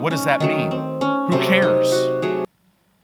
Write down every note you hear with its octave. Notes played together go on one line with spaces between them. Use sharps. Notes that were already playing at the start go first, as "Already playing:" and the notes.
Already playing: F#3 A3 D#4
C#4
D#3 F#3 A3 D#4
C4
C#4
C3 F#3 A3 C4
D#4
F#4
C3 F#3 A3 G#4